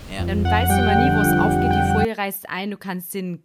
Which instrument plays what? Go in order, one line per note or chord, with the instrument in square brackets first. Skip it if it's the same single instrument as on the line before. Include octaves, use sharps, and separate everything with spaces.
[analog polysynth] F2
F2 F#5
G3 G5
D3
F2 G5
G3
F2 G5